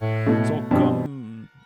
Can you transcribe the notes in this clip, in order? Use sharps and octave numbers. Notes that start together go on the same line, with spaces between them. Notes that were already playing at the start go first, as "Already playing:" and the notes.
Already playing: A2
B2 A3 E4
G2 B2 G3 C4